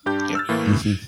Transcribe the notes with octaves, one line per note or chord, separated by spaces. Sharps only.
G2 D4 G4 G6
E6 F6 A6
A2 E3 A3 A#3